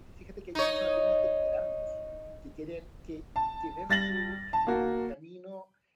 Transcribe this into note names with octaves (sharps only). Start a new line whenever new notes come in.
D#4 C#5
A5
G3 A6 A#6 F#7
A5
A#3 F#4